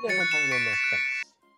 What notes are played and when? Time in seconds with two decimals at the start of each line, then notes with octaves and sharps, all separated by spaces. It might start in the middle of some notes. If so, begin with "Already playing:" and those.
Already playing: C#6
0.09 A6 C#7
0.20 F#6
0.31 C#7 E7
0.51 C#6 B6 D7
0.73 A6
0.84 F#6
0.94 B6